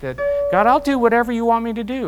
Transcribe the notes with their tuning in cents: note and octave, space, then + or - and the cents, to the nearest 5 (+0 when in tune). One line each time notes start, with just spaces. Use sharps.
D5 -45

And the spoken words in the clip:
That God, I'll do whatever you want me to do.